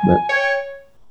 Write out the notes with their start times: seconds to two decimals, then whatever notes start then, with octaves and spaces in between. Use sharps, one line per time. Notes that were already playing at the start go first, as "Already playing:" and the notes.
Already playing: G#5
0.29 C#5 G5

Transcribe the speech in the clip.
but